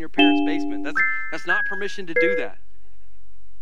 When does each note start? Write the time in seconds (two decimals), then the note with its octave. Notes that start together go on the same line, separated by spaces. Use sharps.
0.18 D4 G4 F5 E7 G7
0.96 E6 G6 A6 C7
1.49 G6 G#6
2.16 B4 G#6 C7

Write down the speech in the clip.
your parents' basement. That's, that's not permission to do that.